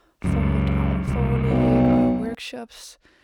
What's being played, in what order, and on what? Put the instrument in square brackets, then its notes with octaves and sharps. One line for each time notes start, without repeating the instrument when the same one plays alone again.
[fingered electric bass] C#2 F#2
E1 C2
[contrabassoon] B1